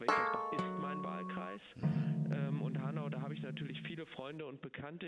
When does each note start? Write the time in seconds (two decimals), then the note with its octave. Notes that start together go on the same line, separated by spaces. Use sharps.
0.08 G#3 A#3 A4 C#6
0.59 F#3
1.83 D3 D#3 F3 A3